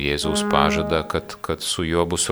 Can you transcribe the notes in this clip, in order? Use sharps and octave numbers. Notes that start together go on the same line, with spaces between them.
G#3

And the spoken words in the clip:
Jėzaus pažadą, kad, kad su juo bus